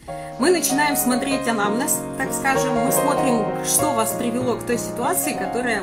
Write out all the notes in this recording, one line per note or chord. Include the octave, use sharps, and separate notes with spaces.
D#3 C#5 F5
G#3 C#4
D#3 D#5 F#5
D#5 F#5
G#3 C#4
C#5 F5
C#3 C5 D#5
F#3 A#3 D#4
C#3
F#3 A#3 D#4
D#3 A#4 C#5
C#5 F5
F#3 C4 D#4
C5 D#5
D#3 D#5 F#5
F#3 C4 D#4
A#2 C#5 F5
F3 G#3 D#4
A#2
F3 G#3 D#4
C#3 C#5 F5
D#5 F#5
F#3 C4 D#4 F#5
F5 G#5
C#3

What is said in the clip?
Мы начинаем смотреть анамнез, так скажем, мы смотрим, что вас привело к той ситуации, которая